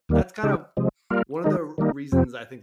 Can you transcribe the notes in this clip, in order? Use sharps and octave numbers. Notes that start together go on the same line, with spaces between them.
D#2 D#3 G3 A#3
C#3 G#3 D#4 G4
C3 F3 G#3
G3 A#3 F4 A#4
D#3 G#3 D#4
D#3 G3 A#3 D#4
F2 C3 F3 C4